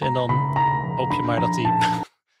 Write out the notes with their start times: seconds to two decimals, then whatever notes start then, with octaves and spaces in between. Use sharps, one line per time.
0.02 G#3 A#5
0.29 C#3 B5
0.56 D#2 A#5
0.83 F3
1.10 D4 B5
1.38 F3 A#5
1.65 A#2 A5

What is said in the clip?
En dan hoop je maar dat die...